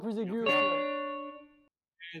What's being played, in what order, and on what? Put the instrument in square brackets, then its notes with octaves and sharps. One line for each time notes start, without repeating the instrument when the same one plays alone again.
[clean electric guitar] D4 C#5